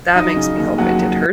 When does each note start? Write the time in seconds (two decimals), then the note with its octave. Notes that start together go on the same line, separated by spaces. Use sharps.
0.16 F#3 D#4 D#5
0.36 C#3
0.57 D#2
0.78 D#2 F#3 F#4
0.99 F#3